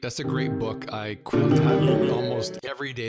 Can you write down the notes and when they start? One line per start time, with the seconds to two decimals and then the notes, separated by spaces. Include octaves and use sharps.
0.24 C3 D#3
1.33 A#2 D3
1.51 C3 D#3
1.69 D#3 G3
1.87 F#3 A3